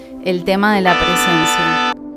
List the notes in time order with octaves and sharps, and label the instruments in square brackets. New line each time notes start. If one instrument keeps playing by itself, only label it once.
[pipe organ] B3 A4 D5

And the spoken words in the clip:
el tema de la presencia.